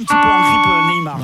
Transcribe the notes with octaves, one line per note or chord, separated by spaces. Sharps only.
D4 C#6